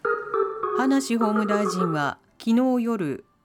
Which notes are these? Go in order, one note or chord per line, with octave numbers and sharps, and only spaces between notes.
G#4 A#4
G4 A4
F#4 G#4
G4 A4
G#4 A#4
G4 A4
F#4 G#4
G4 A4